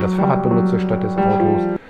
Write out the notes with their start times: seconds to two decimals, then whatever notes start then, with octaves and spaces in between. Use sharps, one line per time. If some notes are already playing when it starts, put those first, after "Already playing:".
Already playing: F#3
0.18 G3
0.51 F#3
1.18 G3
1.40 F3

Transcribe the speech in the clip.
das Fahrrad benutze statt des Autos,